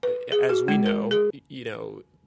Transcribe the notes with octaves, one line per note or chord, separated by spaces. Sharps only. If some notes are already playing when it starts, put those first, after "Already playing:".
B4
G#4
F#4
G#3
A#4
G#4